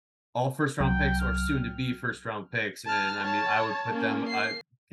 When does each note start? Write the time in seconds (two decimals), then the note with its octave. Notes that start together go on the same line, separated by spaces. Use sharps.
0.80 C2 F#3 G5
1.20 F6
2.87 A5 F6
3.21 C#5 A5
3.90 A#3 C#4
4.29 C7